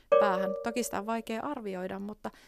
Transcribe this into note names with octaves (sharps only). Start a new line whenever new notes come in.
A#4 C#5 D5 G5 D6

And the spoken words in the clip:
päähän. Toki sitä on vaikea arvioida, mutta